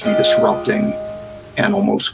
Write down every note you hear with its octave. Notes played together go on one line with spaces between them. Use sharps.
G#3 F4 G4 D#5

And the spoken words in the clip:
to be disrupting and almost